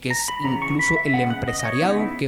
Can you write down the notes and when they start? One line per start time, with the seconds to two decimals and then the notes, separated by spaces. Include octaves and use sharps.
0.10 A#5
0.28 B5
0.45 C#3 E3 B3 A#5
0.62 C#6
0.79 B5
0.96 E5
1.13 C#3 G#3 B3 F#5
1.30 F#5
1.48 D#5
1.59 D#5
1.65 C#5
1.82 C#3 G#3 B3 D#4
1.98 E4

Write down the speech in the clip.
que es incluso el empresariado, que